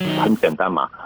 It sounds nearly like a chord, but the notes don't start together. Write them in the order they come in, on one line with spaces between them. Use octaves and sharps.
F#3 D#3 D#4